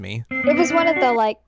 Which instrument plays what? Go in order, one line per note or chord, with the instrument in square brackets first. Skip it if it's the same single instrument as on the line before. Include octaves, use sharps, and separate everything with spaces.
[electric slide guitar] C4 [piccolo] C7
[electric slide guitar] B3
[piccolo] D7
[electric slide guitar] C4
[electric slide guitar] D4 [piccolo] C7
[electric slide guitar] D4
F#4